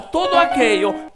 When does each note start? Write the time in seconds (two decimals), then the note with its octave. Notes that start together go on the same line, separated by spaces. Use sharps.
0.24 C#5
0.33 C#4
0.42 F5
0.51 F#5
0.60 D#4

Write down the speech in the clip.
todo aquello.